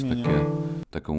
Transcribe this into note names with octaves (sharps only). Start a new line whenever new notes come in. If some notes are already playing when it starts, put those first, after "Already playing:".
D3 E3